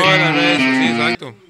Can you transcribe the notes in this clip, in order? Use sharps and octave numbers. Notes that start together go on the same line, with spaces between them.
D#3
D3
C3
A#2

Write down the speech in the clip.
Todas las redes, sí, exacto.